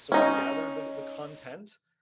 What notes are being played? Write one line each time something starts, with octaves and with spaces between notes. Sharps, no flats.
C#4 D#4